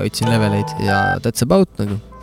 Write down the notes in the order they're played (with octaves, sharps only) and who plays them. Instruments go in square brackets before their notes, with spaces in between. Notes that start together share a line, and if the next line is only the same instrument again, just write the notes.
[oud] D#3 B4 [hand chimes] A5
[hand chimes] F#5 G5 G6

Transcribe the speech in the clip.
hoidsin leveleid ja that's about nagu.